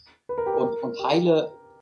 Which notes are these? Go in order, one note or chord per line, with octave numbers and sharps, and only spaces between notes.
B4
A#4
G4
A#4
G4